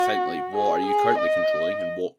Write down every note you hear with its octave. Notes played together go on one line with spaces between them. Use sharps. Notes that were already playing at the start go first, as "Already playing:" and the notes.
Already playing: F#4
G#4
G#4
D#5